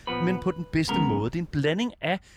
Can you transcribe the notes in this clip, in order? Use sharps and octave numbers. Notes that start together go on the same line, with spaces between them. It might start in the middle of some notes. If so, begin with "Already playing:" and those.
A#2 F3 B3 B4
F#2 C#3 G#3 B3 A#4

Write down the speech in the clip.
men på den bedste måde. Det er en blanding af